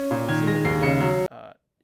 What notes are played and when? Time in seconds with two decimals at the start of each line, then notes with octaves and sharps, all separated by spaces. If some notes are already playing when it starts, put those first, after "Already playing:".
Already playing: C#4
0.11 A#2
0.28 D#3 G#6
0.47 G#3 A#6
0.65 D#2 C7
0.82 C#3 C#7
1.01 F#3